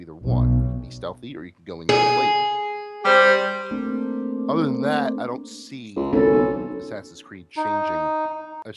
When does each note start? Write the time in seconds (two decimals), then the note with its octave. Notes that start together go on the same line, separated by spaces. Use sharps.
0.24 B1
1.89 G#4
3.05 G3 G4 C5
3.71 A3 A#3 C4 D4
5.96 C#2
6.13 G#1 C#4 A4
6.32 B1
7.56 D#4